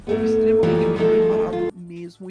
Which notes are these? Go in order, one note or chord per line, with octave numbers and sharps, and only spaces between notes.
G#2 A3 B3
E3 F3 G3 A3 A#3 D#4
D#3 F3 A3 D#4 G#4 A4
F4